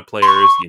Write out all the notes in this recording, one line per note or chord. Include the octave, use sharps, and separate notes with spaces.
C6
C#6